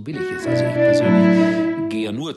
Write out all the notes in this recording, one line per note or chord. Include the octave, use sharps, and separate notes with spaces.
F#4
B2 B3 D4 E4
D4
A2 F#3 B3 D4 E4